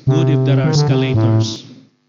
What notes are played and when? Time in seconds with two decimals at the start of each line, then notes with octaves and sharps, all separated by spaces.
0.07 C3
0.64 D#3
0.75 D3
0.88 C3
1.14 A2